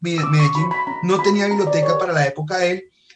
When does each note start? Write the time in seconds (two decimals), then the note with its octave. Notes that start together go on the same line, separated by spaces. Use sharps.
0.18 E6
0.23 C#4 D6
0.40 C#6
0.55 F#4 C#5 B5
0.71 B5
0.87 C#4 A#5
1.19 F#4 C#5 B5
1.51 C#4 A#5
1.67 D5
1.82 G4 A#4 C#5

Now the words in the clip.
Medellín no tenía biblioteca para la época de él,